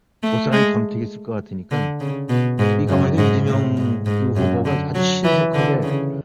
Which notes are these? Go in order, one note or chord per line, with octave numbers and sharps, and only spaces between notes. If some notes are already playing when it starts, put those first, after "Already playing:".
A3
G#3
D3
C#3
B2
G#2
F#2
G#2
A2
G#2
G#2
F#2
D3
F#3
E3
D3
C#3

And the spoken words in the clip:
고스란히 덤태겠을 것 같으니까, 이 가만히 보니까 이재명 그 후보가 아주 신속하게 네.